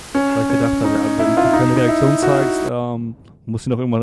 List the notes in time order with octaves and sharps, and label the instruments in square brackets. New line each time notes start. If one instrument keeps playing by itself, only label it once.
[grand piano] C#4
C#4
D#4
E4
F4
E4
D#4
D#4
E4
F#4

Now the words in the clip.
weil ich gedacht habe, ja, wenn du keine Reaktion zeigst, ähm, muss dir noch irgendwann